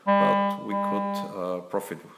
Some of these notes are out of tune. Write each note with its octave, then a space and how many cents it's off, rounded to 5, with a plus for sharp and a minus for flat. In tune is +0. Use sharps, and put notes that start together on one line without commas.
G3 +35
G3 +35